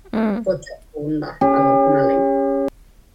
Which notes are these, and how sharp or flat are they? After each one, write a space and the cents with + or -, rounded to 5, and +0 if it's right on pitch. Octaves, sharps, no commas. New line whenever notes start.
C#4 +0 G4 +40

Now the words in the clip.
Mm. På telefon, da, eller på melding.